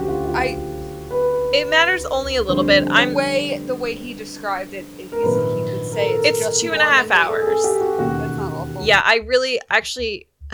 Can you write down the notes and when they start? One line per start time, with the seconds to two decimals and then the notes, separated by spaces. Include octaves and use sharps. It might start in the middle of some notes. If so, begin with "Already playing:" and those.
Already playing: D2 C#3 F#3 F#4 G4
0.08 F4
0.25 F4
1.11 B4
2.48 F2 D3 G3 C5
5.12 A#4
5.23 A#1 G#2 D#3 F#3 B4
5.92 A#4
6.01 A4
6.11 A#4
7.29 A4
7.42 G#4
7.47 A4
7.64 G4
7.81 F#4
7.98 E1 D#2 C#3 F#4